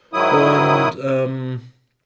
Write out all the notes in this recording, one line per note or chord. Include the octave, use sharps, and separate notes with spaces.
G#2 D#3 F#3 E4 D#6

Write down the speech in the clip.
Und, ähm,